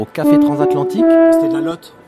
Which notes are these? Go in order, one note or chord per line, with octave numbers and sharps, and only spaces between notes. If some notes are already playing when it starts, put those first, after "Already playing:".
D4
F#4
E4